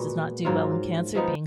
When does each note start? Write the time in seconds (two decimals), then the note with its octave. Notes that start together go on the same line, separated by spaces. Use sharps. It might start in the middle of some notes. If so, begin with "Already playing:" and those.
Already playing: A#2 G#3 B3 F#4
0.45 G#2 F#3 A#3 F4
1.15 F3 G#3 B3 D#4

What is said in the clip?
does not do well in Cancer, being